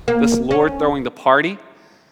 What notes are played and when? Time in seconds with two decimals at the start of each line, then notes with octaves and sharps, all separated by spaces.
0.08 A#3
0.51 C#4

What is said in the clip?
this Lord throwing the party,